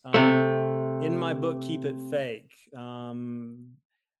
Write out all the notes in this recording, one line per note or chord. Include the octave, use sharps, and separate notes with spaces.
C3 A3